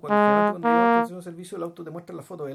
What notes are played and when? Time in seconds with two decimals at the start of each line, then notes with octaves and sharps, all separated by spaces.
0.10 G#3
0.64 A#3